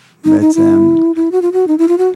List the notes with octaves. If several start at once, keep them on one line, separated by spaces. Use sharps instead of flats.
D#4
D#4
E4
E4
F#4
F4
F#4
D#4
E4
F4
F#4